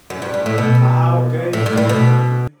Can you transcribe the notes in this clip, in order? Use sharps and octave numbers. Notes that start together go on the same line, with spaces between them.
F#2
G2
G2
A2
B2
A2
G2
A2
B2